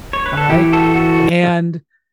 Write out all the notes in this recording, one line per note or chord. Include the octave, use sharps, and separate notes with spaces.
C#5
B4
A4
E3 E4 G4
F#4 A4
F#4 A4